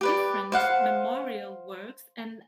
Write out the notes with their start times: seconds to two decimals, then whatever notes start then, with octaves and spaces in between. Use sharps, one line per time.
0.01 G4 B4 D5
0.52 C5 F5 F#5